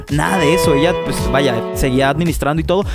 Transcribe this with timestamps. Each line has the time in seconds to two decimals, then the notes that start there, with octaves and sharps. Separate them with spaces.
0.25 E3 B4
1.03 F#3 A3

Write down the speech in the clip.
Nada de eso. Ella, pues vaya, seguía administrando y todo.